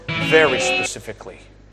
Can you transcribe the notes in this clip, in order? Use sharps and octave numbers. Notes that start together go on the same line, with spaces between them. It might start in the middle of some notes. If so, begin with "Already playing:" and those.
E3
C#4
C4
F#4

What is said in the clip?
very specifically.